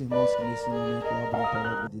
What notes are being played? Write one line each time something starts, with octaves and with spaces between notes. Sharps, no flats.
B4 D5
A#4
G#4
A#4 D#5
A#4 F5
D#6
F6
F#6